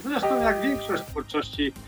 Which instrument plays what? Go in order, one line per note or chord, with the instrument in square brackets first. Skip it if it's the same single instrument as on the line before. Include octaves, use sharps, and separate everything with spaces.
[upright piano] G4 D#5